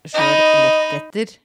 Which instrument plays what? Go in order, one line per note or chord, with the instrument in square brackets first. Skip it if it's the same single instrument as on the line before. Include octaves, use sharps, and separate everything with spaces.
[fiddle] D#4 B5 [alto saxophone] D#5